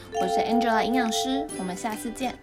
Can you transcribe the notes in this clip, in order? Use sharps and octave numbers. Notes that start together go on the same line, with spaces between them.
A4 F5 G5